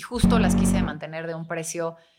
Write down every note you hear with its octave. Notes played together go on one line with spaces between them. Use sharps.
G1 F#3 A#3